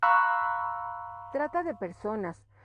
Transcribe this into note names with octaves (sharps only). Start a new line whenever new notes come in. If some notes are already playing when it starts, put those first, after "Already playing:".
F5 A#5 B5 C#6 E6 F#6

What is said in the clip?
Trata de personas,